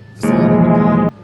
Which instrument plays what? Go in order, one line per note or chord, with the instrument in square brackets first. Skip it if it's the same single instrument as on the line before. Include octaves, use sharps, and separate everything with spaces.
[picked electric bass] D#2 [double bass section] B2 E3 F3 [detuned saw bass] G#3